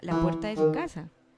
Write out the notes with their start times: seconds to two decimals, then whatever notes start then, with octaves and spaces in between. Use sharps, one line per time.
0.10 E3
0.57 D#3